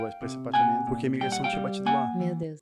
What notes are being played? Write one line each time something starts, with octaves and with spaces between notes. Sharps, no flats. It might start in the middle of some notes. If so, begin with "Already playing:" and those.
Already playing: F5 G5
C3
A#2 F#5 G#5
A#2
G3 G5
F#5
F5 G5
G3
A#3 F#5 G#5
E3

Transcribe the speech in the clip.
pra esse apartamento, porque a imigração tinha batido lá. Meu Deus.